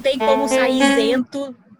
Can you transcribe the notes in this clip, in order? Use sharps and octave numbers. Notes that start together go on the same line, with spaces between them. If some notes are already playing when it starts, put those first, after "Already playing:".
A3
C4
C#4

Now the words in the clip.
tem como sair isento